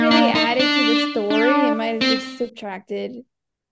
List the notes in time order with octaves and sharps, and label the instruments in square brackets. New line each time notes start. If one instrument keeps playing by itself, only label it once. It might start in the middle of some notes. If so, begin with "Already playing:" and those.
Already playing: [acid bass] A#3
[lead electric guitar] D4
D#4
D4
[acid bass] D4
[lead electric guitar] C4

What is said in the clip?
really added to the story. It might have just subtracted